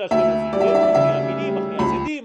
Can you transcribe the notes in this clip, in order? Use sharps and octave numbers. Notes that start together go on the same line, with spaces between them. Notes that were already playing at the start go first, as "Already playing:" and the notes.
D2 E5
G3 D5
E5
D5
E5
D5
C#3 E5
G3
C#2 B5